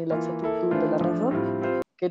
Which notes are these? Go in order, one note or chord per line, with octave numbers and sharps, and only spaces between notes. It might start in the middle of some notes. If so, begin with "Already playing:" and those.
E3 A#3 F4
A#3 E4 A4
E3 A3 D4 F4 C5
F3 A3 D4
A2 G3 C4 F4
G3 C4 F4 C5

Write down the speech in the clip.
y la exactitud de la razón, que